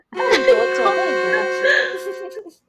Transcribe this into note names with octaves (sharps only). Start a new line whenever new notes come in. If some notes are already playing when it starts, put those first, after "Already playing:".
F#4 C5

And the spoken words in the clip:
到底多久？到底多久？